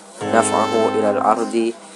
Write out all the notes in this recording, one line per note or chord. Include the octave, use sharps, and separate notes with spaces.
G#2 C4 A4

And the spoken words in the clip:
نفعه إلى الأرض